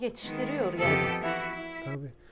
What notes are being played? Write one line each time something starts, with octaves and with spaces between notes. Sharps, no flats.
D#3 G#3 B3
F2 B3 G4 A4 D#5
E3 E4 F#4
E4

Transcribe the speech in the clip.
yetiştiriyor yəni. Tabii.